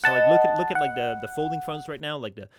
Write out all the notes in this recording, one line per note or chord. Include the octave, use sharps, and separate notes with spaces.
B4 D#5 F#5 A5
F#5